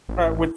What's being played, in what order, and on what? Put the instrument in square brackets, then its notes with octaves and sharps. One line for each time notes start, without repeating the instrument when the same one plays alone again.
[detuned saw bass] A1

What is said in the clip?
uh, with